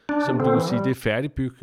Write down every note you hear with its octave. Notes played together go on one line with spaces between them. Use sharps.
D4
C3
D3 C4
E3
G3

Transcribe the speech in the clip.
som du kan sige, det er færdigbyg.